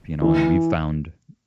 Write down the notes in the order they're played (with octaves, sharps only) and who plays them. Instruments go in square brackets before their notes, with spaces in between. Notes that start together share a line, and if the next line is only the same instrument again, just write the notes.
[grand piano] E3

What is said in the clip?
You know, and we've found,